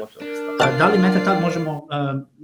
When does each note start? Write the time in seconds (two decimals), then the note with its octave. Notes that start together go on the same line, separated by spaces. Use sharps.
0.22 D4 A#4
0.60 B2 F4 D5 A5 D6 C7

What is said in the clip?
položaj opis, da. Da li meta tag možemo, uh,